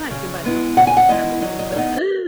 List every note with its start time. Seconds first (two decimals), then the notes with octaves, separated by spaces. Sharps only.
0.10 C#3
0.44 G#3 B3 E4
0.77 C#3 F#5
0.87 G#5
0.97 F#5
1.09 G#3 B3 E4 D#5
1.42 F#3 D#5
1.59 D#5
1.72 C#5
1.75 B3 D#4 D#5